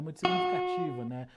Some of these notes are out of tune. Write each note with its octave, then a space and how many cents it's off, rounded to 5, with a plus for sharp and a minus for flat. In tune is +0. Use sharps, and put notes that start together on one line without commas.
F#4 -35